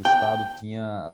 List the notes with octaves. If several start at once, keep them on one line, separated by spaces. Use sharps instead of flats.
G5